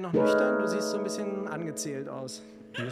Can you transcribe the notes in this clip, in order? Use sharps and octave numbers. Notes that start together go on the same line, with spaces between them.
A3 D#4 G#4 A#4 B4 C#5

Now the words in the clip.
noch nüchtern? Du siehst so ein bisschen angezählt aus. Wir